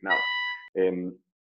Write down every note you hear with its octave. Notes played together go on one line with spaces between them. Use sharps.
B5